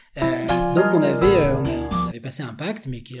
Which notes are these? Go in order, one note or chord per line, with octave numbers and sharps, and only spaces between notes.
G3 E4
F3 F4 D5 F5 G#5
G3 D4 G#4 A#4 D#5 F6
A1 D3 B3 G#4 E6
D2 D4 E4
F3 G3 D6